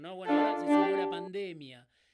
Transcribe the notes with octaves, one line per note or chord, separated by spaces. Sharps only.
D4 F4 A4
D4 G4